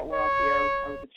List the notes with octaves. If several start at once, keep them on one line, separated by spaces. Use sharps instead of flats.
C#5